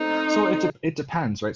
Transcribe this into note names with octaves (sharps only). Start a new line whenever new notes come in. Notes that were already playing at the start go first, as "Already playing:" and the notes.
Already playing: A3 C4 D#4